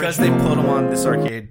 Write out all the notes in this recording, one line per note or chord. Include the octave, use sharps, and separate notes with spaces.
C3 F3 A#3
G#3 C4 F4
D#3 G#3 C#4 F4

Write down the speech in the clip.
because they put them on this arcade.